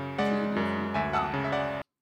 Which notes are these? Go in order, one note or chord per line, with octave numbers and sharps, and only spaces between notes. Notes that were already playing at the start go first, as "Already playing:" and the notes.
Already playing: F#2 C#3
G#3 D5 F#5
F#2
D2 E5 G#5
F#5 A5
C#3
E5
D5 F#5